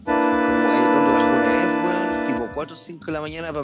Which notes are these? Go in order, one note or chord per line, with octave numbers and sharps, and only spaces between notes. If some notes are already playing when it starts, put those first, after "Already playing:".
A#3 D4 E4 B4 A5